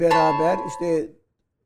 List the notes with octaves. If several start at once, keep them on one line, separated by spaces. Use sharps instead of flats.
C5 C#5 A5 B5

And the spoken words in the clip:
beraber işte